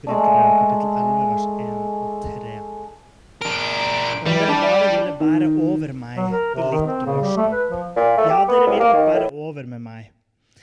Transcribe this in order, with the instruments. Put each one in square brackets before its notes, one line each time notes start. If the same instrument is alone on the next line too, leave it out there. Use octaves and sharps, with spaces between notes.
[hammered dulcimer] G#3 A3 D4
[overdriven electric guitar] D4 A#4 [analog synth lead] D7
[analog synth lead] E3 [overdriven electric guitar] G3
[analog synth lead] D4
[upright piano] D#3
[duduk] F#3
A#4
C3
D#3
C4
C#3
G3
A3
B4
F3
[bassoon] A#2
A3
G4
B3
C2
A#3
D#3
A2